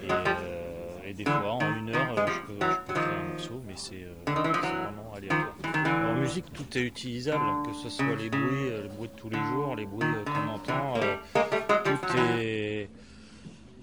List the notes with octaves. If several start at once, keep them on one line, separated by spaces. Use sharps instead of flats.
F#3 G#3
F3 G3
D3 E3
D#3
D#3 F3
G#3
F3 G3
E3 F#3
F#3
D#3 F3
D3
D#3
E3
F3
E3 F#3
D#3 F3
E3
D#3
D3 E3
D3
C#3
C#3
D3
D#3
D3
D#3
D3 E3
A#3
G3 A3
G#3 A#3
G3 A3
F#3 G#3
F3 G3
F#3
F3
E3 F#3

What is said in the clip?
et des fois, en une heure, euh, je peux, je peux créer un morceau, mais c'est euh, c'est vraiment aléatoire. en musique, tout est utilisable, que ce soit les bruits, euh, les bruits de tous les jours, les bruits qu'on entend, tout est